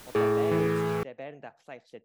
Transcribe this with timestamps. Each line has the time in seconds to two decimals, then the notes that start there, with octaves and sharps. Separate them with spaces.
0.15 A2 G#4
0.51 E3